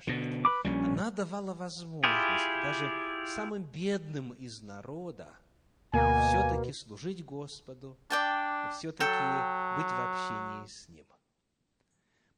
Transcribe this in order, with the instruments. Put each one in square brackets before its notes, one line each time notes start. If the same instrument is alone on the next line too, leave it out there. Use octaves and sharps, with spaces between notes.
[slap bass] B2 D3
[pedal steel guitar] B4 B5 D6
[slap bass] A#1 A#2 G3 [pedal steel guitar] C#4
[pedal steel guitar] E4 F4 G4 G#4
[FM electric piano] D2 [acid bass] B2 [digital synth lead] A#3 [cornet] G#5
[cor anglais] D4 [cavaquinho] D5 G5 A5
[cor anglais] F#3 [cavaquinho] A4 G5